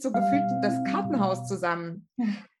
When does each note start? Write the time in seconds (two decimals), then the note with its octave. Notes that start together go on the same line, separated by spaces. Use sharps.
0.14 G3 F5
0.33 B2
0.51 C4
0.68 E4
0.87 G3
1.05 B2